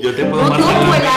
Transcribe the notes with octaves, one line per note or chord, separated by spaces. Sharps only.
G3 C4 D4
D3 C#4 D#4
F2 D4 E4
C4 D#4 F4